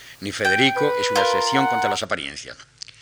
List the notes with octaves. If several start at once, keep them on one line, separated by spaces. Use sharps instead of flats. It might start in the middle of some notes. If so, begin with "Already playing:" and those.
G5
B4
F4 A#4
F#5